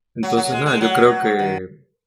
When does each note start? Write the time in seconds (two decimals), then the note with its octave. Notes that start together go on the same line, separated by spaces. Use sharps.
0.23 F#3
0.37 F#3
0.52 G#3
0.66 G#3
0.81 F#3
1.39 D#3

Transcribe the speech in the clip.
Entonces, nada, yo creo que,